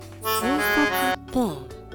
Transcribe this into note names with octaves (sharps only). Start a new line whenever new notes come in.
A3
F#3
G#3
F#3